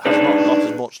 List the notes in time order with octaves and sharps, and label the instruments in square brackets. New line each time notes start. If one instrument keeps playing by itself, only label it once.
[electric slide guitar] D4 D#4 G#4 B4